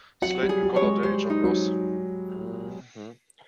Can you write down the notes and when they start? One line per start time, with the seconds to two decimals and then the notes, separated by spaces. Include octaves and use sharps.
0.22 F#3 F#5
0.43 G3
0.49 G#4
0.63 G3
0.76 C#5
0.82 G#3
1.03 G3 C5
1.30 D#4
1.44 F#3